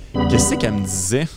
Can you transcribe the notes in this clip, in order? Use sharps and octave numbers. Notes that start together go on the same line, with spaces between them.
E2 C#3 G3 B3 B5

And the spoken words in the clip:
Qu'est-ce qu'elle me disait?